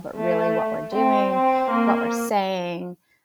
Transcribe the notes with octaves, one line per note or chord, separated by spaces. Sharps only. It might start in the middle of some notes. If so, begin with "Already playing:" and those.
A3
C4
C4
A#3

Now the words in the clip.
but really what we're doing, what we're saying